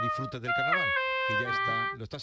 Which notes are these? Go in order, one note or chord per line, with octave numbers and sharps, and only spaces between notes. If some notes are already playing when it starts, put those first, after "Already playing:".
Already playing: D#5
F5
C#5
C5
G4